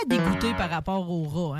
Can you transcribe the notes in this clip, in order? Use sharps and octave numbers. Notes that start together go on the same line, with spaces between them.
F3
E3
F#2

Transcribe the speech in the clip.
dégoûté par rapport au rat.